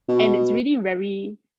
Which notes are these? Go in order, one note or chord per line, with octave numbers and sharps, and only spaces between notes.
B2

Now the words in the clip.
and it's really very